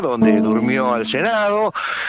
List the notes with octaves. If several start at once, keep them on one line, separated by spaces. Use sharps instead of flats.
A3 D#4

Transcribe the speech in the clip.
donde durmió al Senado,